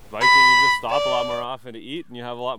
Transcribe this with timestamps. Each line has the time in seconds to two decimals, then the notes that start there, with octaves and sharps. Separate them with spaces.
0.21 B5
0.90 D5